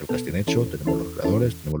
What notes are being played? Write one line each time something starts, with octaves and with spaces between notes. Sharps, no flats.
B2 B3 A4
E2
E3 C#4 E4 A4
E2
E3 C#4 E4 A4
E2
E3 C#4 E4 A4
E2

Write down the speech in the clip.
el casting hecho, tenemos los creadores, tenemos